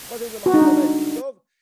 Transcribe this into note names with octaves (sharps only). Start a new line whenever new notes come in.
F#4
D#4
D4